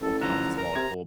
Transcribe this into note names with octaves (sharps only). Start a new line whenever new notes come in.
A1 A4
D3 F3 F#3 A#5
A#4 A#5
C3 G#6